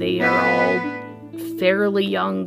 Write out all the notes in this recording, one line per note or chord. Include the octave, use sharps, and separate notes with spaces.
B3 B4